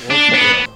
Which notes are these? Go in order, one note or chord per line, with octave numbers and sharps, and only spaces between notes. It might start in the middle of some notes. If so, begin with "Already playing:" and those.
D4
B3